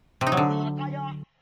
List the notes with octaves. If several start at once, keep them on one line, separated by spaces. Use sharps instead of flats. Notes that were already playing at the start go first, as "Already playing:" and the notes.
C3
D#4
F#3
D3